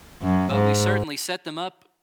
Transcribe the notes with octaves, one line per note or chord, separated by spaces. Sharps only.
F#2
G#2